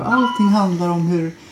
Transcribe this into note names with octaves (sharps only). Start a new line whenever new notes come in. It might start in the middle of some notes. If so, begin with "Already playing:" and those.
F6
C6
B5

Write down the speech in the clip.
Allting handlar om hur